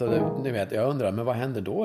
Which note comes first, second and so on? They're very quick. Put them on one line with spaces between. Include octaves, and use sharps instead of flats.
G#3 E3 D#3 G#4 A#3